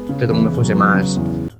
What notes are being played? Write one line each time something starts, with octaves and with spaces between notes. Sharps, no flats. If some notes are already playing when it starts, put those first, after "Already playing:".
Already playing: G#3 B3
C#3
E2 E3
G#3
F#3
B3
C#3
E2